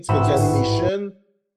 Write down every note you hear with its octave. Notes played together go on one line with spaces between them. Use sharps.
A1 G#2 F#4 E5 G5 B5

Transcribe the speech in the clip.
Tu fais du Yes. animation,